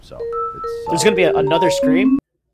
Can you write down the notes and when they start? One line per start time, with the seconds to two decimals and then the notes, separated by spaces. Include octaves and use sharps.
0.20 A#4
0.33 E6
0.64 A#4
0.87 A5
1.00 A#4
1.16 G4
1.47 A#5
1.64 C#5
1.83 C4
2.05 C#4